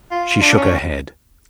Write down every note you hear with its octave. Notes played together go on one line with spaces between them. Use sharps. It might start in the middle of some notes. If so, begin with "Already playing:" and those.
F4
D4
C#4